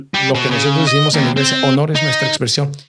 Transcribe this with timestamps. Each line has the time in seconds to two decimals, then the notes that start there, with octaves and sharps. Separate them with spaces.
0.14 G3
0.35 B2
0.51 C#3
0.87 D#5
1.14 D#2
1.37 C4
1.95 D#4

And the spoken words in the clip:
lo que nosotros decimos en la iglesia, honor es nuestra expresión.